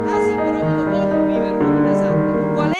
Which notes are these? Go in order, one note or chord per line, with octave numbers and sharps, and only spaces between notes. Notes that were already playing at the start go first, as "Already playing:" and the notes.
Already playing: G#2 A#3
G#4
D#4
D#3
G3
D#4
A#3
D3
G3
D#3
A#3
D#3